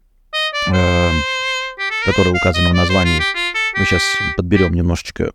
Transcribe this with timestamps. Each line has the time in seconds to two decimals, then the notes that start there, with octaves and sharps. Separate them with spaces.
0.34 D#5
0.54 D5
0.74 C5
1.79 G4
1.91 A4
2.02 A#4
2.14 C5
2.34 F5
2.55 D#5
2.75 D5
2.90 C5
3.05 F4
3.20 G4
3.35 F4
3.55 A4
3.75 G4
4.55 G4